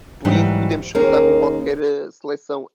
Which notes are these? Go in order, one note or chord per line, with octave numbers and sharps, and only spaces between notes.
G#2 E3 F#3 G3
D#2 A#3 C#4 D#4 G#4 A#4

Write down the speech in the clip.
Por isso, podemos disputar com qualquer eh, seleção.